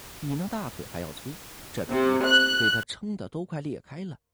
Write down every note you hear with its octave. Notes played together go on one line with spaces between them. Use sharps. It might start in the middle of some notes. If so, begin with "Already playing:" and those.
C3
F#6